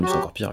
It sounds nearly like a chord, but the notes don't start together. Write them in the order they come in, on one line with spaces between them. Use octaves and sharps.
F#4 F#3 G4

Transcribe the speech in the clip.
Lui, c'est encore pire.